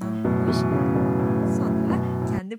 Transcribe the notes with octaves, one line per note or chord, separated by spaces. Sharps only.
A2
F#2 B2
B2 E3
A2 C#3
F#2 B2
A2
F#2
A2
F#2 B2
A2